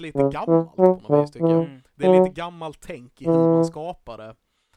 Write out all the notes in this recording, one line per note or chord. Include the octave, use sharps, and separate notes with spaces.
C#3
E3
F#3
D3
E3
F#3
E3